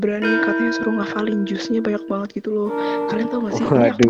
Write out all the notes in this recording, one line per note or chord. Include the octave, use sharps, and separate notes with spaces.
E4 A#4 G6
D4 A#4
D4
D4